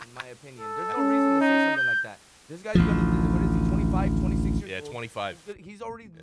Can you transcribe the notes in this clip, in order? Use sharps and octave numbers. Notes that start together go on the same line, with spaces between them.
A4
C#4
D#4
G6
A1 D2 F3